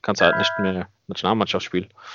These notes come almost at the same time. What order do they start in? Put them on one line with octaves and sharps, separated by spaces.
G#6 G6 F6 E5 B5